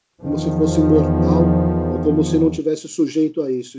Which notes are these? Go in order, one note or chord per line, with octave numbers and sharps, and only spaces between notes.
E2 D#3 F3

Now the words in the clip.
como se fosse imortal ou como se não tivesse sujeito a isso.